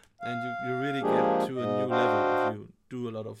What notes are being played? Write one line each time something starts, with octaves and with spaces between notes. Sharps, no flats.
F5
F3 G#3 A#3 D4 G4 G#4
G#2 D#5
D4 F#4 C5 D#5 F5 G5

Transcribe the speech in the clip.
and you, you really get to a new level if you do a lot of